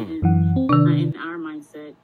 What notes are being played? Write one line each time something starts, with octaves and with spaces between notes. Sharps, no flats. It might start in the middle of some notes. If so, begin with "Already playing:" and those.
F#2 E3 F#5
C4
C3 D#3 D4